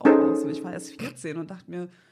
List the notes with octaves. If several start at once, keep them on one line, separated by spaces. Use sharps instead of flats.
C#4 D#4 G#4 A4 C5